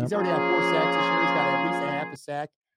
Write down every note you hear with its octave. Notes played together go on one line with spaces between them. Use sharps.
F3 A#3 C#4 F4 G#4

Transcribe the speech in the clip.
He's already got four sacks this year. He's got at least a half a sack